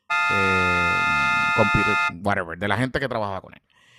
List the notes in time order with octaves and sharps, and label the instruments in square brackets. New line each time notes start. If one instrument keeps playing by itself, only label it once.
[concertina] F5 A5 D#6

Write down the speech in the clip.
eh, computer- whatever, de la gente que trabajaba con él.